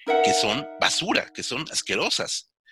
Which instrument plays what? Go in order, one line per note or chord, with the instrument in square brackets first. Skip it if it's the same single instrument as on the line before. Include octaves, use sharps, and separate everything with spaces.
[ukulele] D#4 A#4 E5 F#5